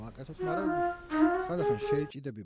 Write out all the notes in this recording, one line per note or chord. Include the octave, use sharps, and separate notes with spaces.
F#4
F4
D#4
F4
D#4
F4
F#4
G#4
G#4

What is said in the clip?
ვაკეთოთ, მაგრამ ხანდახან შეეჭიდები